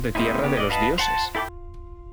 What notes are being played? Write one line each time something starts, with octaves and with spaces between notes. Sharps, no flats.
G#3 A#3 C4 D#4 E4
C#3 B3 G4
D5 D#5
B4 D#5 F5 F#5 A5
C5 F#5 A5
E4 A4 G5 B5 D6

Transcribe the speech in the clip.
de tierra de los dioses.